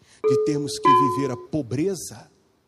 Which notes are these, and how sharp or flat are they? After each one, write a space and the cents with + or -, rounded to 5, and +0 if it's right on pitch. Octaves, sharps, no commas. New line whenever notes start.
A4 -45
F#4 -40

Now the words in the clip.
de termos que viver a pobreza,